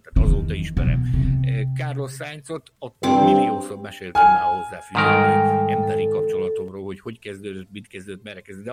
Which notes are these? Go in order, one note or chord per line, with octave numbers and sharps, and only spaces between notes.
E2 D#3
B2
C3
G2 C4 D6
G#5 F6
G#2 D#3 G3 A4 A#4 G5
A4